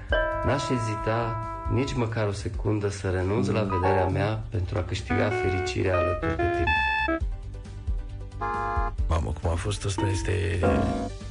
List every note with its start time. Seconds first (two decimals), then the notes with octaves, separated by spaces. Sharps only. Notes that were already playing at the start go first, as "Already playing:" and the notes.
0.12 E4 C#5 D#5
3.38 G2
3.70 B5 D#6
3.83 G4 A#4 C#5 F#5 G#5 A5
4.12 C#3
5.10 B3
5.31 F#4
5.94 D#5
6.22 E3
6.39 F4
6.67 A5
7.08 E4
8.41 A#3 F4 G#4
9.98 E4
10.63 G#1 A#3 C#4 B4 F5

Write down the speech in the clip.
n-aș ezita nici măcar o secundă să renunț la vederea mea pentru a câștiga fericirea alături de tine. Mamă, cum a fost ăsta este...